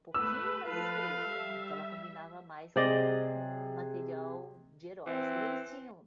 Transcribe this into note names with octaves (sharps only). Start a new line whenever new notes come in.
A3 B4 E6
F3 A4 B4 F5
G3 E5
C3 G#4 C5 D5 D#5 A6
E3 C4